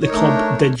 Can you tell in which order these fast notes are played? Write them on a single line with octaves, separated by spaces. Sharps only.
C#5 D#4 A#4 A3 D4